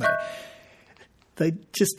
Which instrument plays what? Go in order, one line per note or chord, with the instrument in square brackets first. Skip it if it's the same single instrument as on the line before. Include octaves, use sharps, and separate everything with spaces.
[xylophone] D#5 E5 C#6 F#6 G6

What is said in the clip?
they? They just